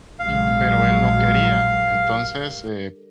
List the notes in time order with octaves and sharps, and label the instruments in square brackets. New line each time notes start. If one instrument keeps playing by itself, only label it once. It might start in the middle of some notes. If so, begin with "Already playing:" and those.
[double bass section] A#1 F#3 G#3 [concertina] F5